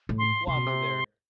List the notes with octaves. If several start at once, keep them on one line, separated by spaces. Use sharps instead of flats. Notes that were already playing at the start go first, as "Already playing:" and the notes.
A2
C6
C3 C6
B2
C3